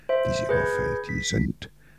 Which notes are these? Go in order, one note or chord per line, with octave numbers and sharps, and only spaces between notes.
C5 E5
G#4 B4 G6 G#6
B6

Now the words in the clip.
die sie aufhält. Die sind